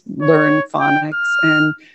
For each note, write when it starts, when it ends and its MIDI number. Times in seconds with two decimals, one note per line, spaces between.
0.22 0.62 73
0.80 1.03 79
1.14 1.74 89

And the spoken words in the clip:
learn phonics and